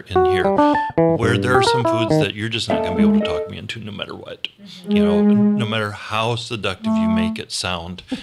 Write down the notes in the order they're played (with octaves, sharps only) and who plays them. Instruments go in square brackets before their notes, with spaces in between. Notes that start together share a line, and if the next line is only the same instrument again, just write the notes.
[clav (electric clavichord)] F#4
G3
D4
A5
E3
G2
G4
A#4
E4
D#3
[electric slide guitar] A#3 C#4 A4 D#5 E5
G#3 A3 A4
A4 D#5
[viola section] G#3
[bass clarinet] A3